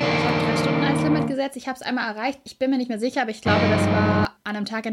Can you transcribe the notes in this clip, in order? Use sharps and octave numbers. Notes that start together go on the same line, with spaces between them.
D#3 A#3 D4
G2 F3 G#3 D#4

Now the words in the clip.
Ich habe drei Stunden als Limit gesetzt. Ich habe es einmal erreicht. Ich bin mir nicht mehr sicher, aber ich glaube, das war an einem Tag, an